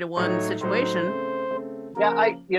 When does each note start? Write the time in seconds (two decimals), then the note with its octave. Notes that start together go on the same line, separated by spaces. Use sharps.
0.16 A2 F#3 A3 D#4 C#5
0.61 A2 F#3 A3 D#4 C5
1.07 C#3 A3 C4
1.51 C#3 A3 C4
1.96 C#3 F3 A#3 F4 A#4